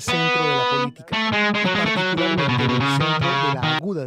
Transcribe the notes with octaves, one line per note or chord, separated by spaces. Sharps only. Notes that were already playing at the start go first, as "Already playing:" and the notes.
B3
A3
G#3
G#3
F#3
G#3
A3
F#3
E3
C#3
B2
B2
B2
C#3
D#3
C#3
D#3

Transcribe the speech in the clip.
centro de la política y particularmente en el centro de la aguda